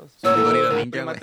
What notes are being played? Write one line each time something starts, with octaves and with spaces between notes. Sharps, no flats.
A#3 F#4 C#5 E6
A4
C5
C#2 D3 A#4